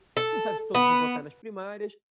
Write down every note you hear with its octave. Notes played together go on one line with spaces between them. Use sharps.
A4
B3